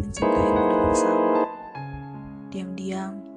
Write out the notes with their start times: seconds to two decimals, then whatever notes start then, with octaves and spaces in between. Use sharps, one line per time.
0.22 A#3 D#4 E4 G#4 B4 C5